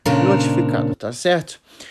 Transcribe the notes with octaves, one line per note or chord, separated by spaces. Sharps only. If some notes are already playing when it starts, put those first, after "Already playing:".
A#2 C#3 C4 D4 A#4 C#5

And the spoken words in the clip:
notificado, tá certo?